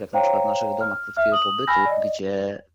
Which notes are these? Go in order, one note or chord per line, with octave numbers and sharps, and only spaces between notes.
C5 C#5 F5 G5 A#5
F6
E5 F6
D#6 F#7
G#5 B5 E6 F6 G6 A#6
D5 D#5